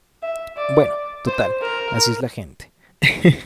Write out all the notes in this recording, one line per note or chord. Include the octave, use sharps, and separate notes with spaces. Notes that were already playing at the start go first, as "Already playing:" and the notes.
E5
D5
C5
A#4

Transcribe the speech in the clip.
Bueno, total, así es la gente.